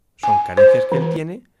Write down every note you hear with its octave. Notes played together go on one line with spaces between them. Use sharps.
G#5
C5
E3